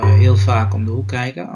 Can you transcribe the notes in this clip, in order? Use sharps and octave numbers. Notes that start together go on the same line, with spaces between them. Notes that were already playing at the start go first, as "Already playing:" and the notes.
G2